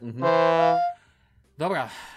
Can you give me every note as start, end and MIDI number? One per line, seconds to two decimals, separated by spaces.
0.22 0.72 52
0.22 0.49 72
0.58 0.86 77